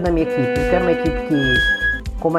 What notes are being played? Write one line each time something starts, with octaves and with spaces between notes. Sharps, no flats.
B3
G#6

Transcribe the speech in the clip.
da minha equipe? Eu quero uma equipe que, como